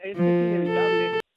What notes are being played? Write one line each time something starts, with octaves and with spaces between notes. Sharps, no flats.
F3
A4